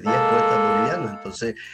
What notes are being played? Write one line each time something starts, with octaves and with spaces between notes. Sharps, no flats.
G#3 A#3 A4